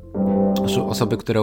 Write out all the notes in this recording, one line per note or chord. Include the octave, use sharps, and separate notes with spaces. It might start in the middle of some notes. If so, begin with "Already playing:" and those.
G2 C3 E3 G3 C4
C3 G3 C4 G4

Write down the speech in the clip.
Osoby, które